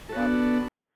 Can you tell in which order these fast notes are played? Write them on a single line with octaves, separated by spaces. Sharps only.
A4 F#4 B3 D4